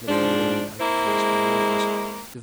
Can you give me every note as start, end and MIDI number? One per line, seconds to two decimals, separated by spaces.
0.09 0.68 44
0.09 0.68 53
0.09 0.68 62
0.80 2.21 58
0.80 2.21 60
0.80 2.21 64
1.07 2.26 56